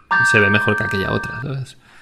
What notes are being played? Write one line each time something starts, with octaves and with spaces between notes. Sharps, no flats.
A#5 D6 G6 A6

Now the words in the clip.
se ve mejor que aquella otra, ¿sabes?